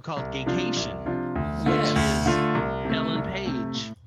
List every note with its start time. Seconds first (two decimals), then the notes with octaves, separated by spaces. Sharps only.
0.17 C2
0.46 C3 F3 D4 F4
0.76 C2
1.06 C3 F3 D4 F4
1.35 D2
1.66 D3 A3 F4
1.96 D2
2.26 D3 A3 F4
2.55 C2
2.85 C3 A3
3.16 C2
3.46 C3 A3
3.75 A2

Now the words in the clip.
called Gaycation, Yes. which is Ellen Page.